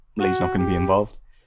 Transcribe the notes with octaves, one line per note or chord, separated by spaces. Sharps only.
F#4
G4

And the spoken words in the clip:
Lee's not going to be involved.